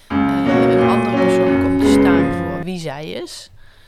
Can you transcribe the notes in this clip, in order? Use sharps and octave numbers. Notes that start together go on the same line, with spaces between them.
C#2
B2 A#3 C#4 F#4
A#2
F#3 C#4
F#2
C#3 G#3 B3
F3